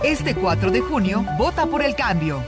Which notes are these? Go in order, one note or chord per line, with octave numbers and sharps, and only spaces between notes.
D5
D3
F#4
G#2
F#4
C#6
G1
G3
F#5
C#2
E4
D5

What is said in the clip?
Este 4 de junio, vota por el cambio.